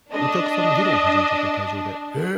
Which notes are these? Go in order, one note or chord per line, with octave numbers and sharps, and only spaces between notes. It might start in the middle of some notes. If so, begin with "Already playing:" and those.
D4 D#5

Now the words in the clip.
お客さんが議論を始めちゃって会場で。